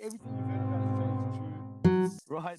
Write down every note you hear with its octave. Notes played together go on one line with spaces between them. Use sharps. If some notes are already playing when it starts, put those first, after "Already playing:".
G#2 B2 C4
F#3